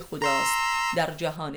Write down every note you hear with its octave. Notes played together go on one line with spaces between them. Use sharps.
A#5 C6 E6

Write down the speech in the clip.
خداست در جهان